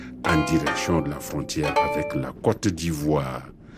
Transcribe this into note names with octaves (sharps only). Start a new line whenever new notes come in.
E3 F4
C#3 F3 C4 G4
F#3 C#4 G#4
A4 D5